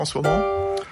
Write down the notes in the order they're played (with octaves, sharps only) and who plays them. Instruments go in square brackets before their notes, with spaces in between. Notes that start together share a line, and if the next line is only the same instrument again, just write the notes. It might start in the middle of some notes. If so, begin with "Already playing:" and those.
[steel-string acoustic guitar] G4 D5 F5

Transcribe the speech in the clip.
en ce moment?